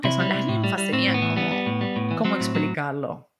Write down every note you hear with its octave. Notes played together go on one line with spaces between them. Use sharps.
C3 E4
G3
C3
A2
G3
G3
A2 C4
A2
B3
E3
G3 B3
G3
A2
G3
A2
E3
F#3 C4
A2
F#3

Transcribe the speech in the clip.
Que son las ninfas, serían como, ¿cómo explicarlo?